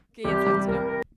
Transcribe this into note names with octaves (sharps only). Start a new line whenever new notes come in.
C2 G4
G3
C2 A#4
A#4